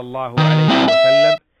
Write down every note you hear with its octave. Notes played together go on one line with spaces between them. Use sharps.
D#3
C4 E4
E5